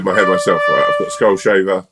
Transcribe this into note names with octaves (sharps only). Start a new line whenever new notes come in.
D5
D5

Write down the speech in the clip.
my hair myself. Right, I've got a skull shaver.